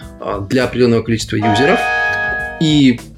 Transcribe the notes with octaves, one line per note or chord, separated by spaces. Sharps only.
A#3 G#4 D5 D#5 F#5 G#5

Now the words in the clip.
а, для определенного количества юзеров. И